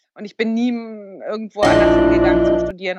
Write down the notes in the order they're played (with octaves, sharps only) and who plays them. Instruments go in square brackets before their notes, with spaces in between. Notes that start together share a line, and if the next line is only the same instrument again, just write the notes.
[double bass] A#1 D4 [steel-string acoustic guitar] E3 F3 [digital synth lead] D#5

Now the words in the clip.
Und ich bin nie irgendwo anders hingegangen zum Studieren